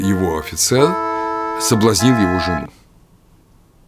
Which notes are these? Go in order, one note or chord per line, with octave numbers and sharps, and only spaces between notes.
F4 A#4
E4 A4
F4
F4 E5 G#5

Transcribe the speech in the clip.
его офицер, соблазнил его жену.